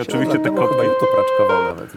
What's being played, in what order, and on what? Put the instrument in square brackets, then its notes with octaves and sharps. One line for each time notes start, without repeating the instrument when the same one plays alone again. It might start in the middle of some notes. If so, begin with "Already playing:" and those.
[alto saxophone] D#4
C5
C5
A#4